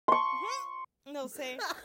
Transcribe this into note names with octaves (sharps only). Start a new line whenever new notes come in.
C6 C#6